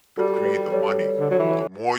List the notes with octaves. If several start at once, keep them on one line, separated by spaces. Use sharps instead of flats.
G3 F#4 A4
G4 B4
A4 C#5
D3
F#3
E3